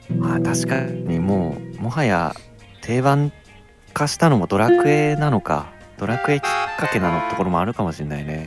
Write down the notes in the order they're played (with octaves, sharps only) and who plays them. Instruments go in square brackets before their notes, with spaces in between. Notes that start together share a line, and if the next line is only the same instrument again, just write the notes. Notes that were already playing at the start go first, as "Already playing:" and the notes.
[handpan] B2 E3 F#3
[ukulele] F4
[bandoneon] G4 F5
F#4 G#4 F5 G5 D#6 E6
A5
C5 D#5 F#5 A5
A3 E4 F4